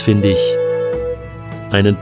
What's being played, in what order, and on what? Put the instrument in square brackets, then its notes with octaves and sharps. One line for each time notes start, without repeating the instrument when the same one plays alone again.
[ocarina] B4